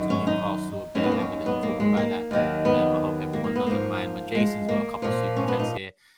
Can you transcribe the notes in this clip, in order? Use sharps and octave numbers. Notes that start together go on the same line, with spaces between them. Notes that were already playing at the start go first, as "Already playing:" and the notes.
Already playing: F#2 D#3 F#3
C#4
D#4
D#2 D#3 F#3 C#4
B3
A#3
C#4
B3
A#3
G#3
A#3
D#2 D#3 F#3
B3
A#3
A#3
B3
G#2 F3 A#3
G#3
A#3
A#2 F3
C#4
B3
D#4